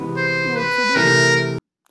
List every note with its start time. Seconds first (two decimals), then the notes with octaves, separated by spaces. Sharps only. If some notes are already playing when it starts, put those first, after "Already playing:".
Already playing: C3 E3 G#3 B3
0.16 C5
0.55 B4
0.95 C3 E3 A3 A#4